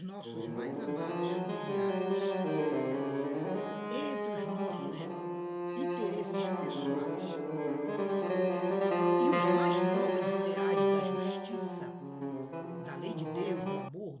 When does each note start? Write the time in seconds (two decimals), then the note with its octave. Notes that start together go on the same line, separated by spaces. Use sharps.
0.25 A#2
0.35 A2
0.45 A#2
0.55 B2
0.66 C#3
0.76 D3
0.87 D3
0.97 E3
1.07 F3
1.28 F#3
1.48 G#3
1.69 G3
1.89 F#3
2.00 F#3
2.10 G3
2.20 G3
2.31 F#3
2.45 D#3
2.58 D3
2.72 C3
2.93 C#3
3.14 C#3
3.24 D3
3.34 D#3
3.44 F#3
3.54 G#3
4.37 G3
4.48 G3
4.58 G3
4.68 F3
4.79 C#3
4.88 D#3
4.99 E3
5.05 F#3
5.09 F3
6.02 F#3
6.08 E3
6.12 F3
6.22 G3
6.33 G3
6.43 F#3
6.53 F3
6.64 D3
6.75 C#3
6.85 C#3
6.95 D3
7.06 E3
7.16 F#3
7.26 E3
7.36 D3
7.47 D#3
7.57 D3
7.67 C#3
7.77 D3
7.88 G#3
7.98 G3
8.09 G3
8.22 F3
8.29 F#3
8.50 F3
8.60 F#3
8.70 G3
8.81 G3
8.91 F3
9.32 F3
9.45 F#3
9.53 F3
9.74 F#3
9.94 G3
10.08 F#3
10.21 G3
10.56 G3
10.77 G3
10.97 F#3
11.14 F#3
11.24 G3
11.52 F#3
11.66 F3
12.00 C#3
12.21 C#3
12.32 C3
12.52 E3
12.62 F3
12.83 F3
13.03 E3
13.13 D#3
13.24 D#3
13.35 F3
13.45 F#3
13.55 F#3
13.66 G3